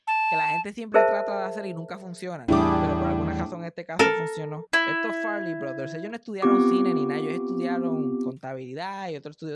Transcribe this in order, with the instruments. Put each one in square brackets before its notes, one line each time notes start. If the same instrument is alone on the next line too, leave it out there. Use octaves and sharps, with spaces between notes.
[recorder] A5
[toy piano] G#4 A#4 C5 E5 A5
[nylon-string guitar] E2 G3 [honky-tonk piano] A2 D6 [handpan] D4 E4 G#4
[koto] A4 A#4
[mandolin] E4
[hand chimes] B3 C4 F4 G4 D6